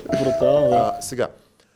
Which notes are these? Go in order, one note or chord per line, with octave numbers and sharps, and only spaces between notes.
E5
E5
D5
D5
F5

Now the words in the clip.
Брутално, да. А, сега,